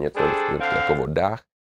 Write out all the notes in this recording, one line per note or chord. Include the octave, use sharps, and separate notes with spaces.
G3 D4 G#4 A4 C5
D3 C4 F5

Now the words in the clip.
něco, vždycky jsem si jako oddách.